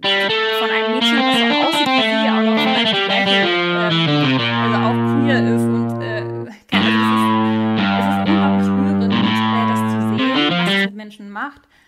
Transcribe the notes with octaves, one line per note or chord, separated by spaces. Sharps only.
G3
A3
A#3
C4
A#3
D4
E4
D4
C4
A3
D4
C4
A#3
A3
G3
G3
G3
F3
E3
D3
C3
A#2
G2
A2
G2
G2
A#2
A2
C3
D3
F3
G3